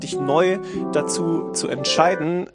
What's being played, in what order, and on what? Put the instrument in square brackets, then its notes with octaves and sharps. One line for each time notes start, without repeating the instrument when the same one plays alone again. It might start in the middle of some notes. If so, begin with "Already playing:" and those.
Already playing: [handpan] E3 G3 C4
F#4
F#3 C4 E4 G4
A4
A4
D5
C5
B4